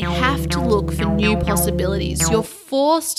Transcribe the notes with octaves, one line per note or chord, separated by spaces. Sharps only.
D2 D3 F3 F#3
E3
F3
E3
E3
F3
F3
E3